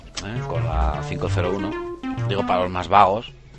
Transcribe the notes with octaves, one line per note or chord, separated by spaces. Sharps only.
C#3
A#2
B1
D3
G2
G4
D#4
F4
C4
A#2
B3